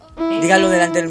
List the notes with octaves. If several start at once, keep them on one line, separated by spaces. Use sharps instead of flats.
E4
E4